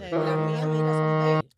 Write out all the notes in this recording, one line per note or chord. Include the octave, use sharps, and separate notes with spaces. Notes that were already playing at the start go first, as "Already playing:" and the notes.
E3
D#3
D#3